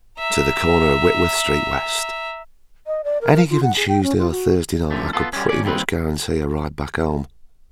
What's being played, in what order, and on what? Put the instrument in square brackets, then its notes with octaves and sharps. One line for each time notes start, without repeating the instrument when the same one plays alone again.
[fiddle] E5 A#5
[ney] D#5
D5
A#4
A#4
F4
F#5
G#4
G5
C#4
F4
F#4
[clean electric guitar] F#2 A#2 D3 A3
B3 F4 A4
G3 C#4
D#2 C#4 D5
D#2 G3 C4 B4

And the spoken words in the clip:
to the corner of Whitworth Street West. Any given Tuesday or Thursday night, I could pretty much guarantee a ride back home.